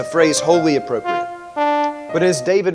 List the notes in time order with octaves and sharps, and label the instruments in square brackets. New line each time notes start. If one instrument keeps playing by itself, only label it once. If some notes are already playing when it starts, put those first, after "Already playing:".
Already playing: [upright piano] D5 D#5
C5
D5
F5
[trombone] F4
D4
[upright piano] D#5